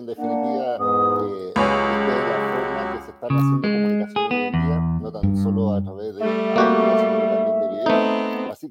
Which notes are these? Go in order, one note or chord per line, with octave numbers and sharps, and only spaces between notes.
A#3 D4 F#5
E2 G#2 B3 D#6
C#2 F#3 G#3 F#4 G4 B4 C#5 G#5
C#3
G#3
G#4
B3
E2
G2
G3 A3 E5
A#3 F#4 G4
A3 B3 C4 D#4